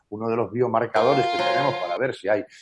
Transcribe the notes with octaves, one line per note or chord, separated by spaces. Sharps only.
F4 A#4 G5
F#2 F3 F#3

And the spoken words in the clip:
Uno de los biomarcadores que tenemos para ver si hay